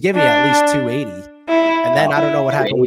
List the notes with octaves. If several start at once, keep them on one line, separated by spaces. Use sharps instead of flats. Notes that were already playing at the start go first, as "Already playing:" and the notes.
D4
E4
E4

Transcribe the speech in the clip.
giving you at least 280 and then oh, I don't know what happened.